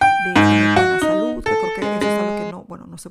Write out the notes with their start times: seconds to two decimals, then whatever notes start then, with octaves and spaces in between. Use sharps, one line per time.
0.01 G5
0.36 G#2
0.76 F#4
1.02 D#4
1.46 A4
1.82 G#3
2.01 G#3